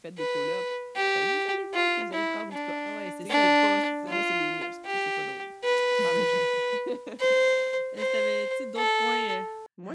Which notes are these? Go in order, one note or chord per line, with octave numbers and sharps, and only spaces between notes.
B4
G4
F4
E4
D4
D4
F4
G4
B4
C5
C5
A4